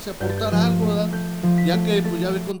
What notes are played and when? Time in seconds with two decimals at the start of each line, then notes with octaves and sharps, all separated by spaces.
0.20 G2 G6
0.29 A6
0.37 G6
0.52 F3
0.82 A3
1.12 A3 G6
1.43 F3
1.58 B6
1.73 A3
2.04 A3 A6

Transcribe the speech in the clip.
sea, aportar algo, ¿verdad? Ya que pues ya ve con